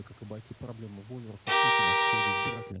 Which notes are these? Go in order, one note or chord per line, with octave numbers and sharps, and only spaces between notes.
G4 A#4